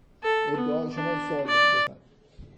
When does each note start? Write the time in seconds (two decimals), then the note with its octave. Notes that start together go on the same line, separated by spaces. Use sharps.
0.23 A4
0.56 B3
0.94 D4
1.47 D5